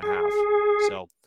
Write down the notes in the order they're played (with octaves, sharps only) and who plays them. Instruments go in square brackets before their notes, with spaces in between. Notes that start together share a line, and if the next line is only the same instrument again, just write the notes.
[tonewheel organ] G#4